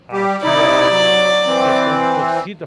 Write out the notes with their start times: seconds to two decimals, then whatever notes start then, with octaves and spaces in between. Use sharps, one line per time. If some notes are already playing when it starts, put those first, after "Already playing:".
0.13 G3 G4
0.43 C3 D#4 E4 D5
0.91 F#3
1.46 E3 C4